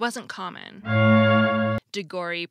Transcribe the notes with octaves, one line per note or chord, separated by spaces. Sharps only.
A2 C#5 F5